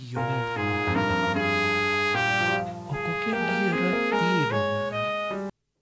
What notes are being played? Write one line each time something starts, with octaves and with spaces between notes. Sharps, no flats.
A#2 A#4
G#2 G#4
F2
G2 A#4
F2
G2
G2 G#4
A#2 G4
G3
F3
G3
F3
G#4
A#3 G4
G#3
A#3
C4 G#4
A#3
G#3 A#4
G#3 C#5
D#5
G3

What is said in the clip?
jo valią. O kokiagi yra tėvo valia?